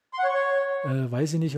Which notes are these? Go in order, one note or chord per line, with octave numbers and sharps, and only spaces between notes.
C6
F#5
C#5
C#6
C#5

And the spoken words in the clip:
äh, weiß ich nicht.